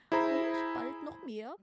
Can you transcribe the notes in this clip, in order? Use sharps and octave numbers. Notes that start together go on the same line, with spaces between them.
E4 G#4 C5 A#5 B5